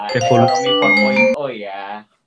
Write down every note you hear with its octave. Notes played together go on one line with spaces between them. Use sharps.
C5
F5
G5
B4
D4
G#3
C5
A#3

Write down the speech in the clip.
Revolusi. ekonomi 4.0 ya.